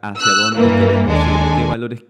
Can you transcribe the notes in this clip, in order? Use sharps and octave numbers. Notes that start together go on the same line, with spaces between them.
E6 F#6
G2 E3 A#3
D#2 G#3 D4 A4 G#5